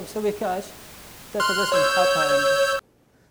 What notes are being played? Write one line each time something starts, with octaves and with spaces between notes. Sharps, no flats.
C6 F6 F#6
C#5 E6 G6